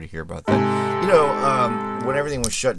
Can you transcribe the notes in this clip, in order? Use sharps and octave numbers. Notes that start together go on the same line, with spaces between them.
G#2 C3 G4 A4 G#5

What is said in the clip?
to hear about that. You know, um, when everything was shut